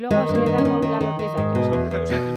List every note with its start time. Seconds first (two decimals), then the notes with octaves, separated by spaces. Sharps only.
0.11 D#3 G#3
0.29 G2
0.35 A#3
0.46 D#3
0.58 C#4
0.65 D#3
0.82 D#3
1.01 D#3
1.19 D#3
1.37 G#2
1.55 B2
1.73 E2
1.91 E2
2.10 B2